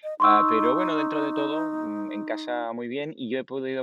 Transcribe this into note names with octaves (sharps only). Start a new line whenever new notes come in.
D#5
D#4 C6 C#6 E6